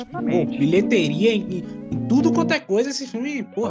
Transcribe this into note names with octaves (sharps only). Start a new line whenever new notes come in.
D3 A#3 D4
C4
G#3
A#3 D4
G#3
D3
A#2 C4
A#3
F3 D#4